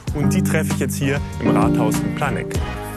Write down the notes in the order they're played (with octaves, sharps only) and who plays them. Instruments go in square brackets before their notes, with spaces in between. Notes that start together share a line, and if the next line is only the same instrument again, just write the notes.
[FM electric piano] F#2 D3 G3
D3 F3 A#3 D4 G4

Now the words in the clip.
Und die treffe ich jetzt hier im Rathaus in Planegg.